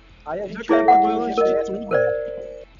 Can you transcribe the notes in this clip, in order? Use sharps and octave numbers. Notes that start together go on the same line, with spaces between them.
E4 G#4 C#5 E5
F#5
A#4 D#5
A#4 C5 D5